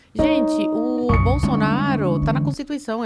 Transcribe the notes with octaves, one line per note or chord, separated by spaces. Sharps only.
A3 D#4 C#5 D#5
D1 B1 F#2 C#3 C#6 D#6 C#7
D3 G3 G#3 C#4
E3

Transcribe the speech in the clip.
Gente, o Bolsonaro tá na Constituição.